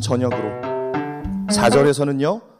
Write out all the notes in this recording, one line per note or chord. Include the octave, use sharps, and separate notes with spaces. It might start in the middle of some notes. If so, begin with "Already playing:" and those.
Already playing: G#2
B2
C3
D3
G3
G#3
B3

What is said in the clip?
저녁으로, 4절에서는요,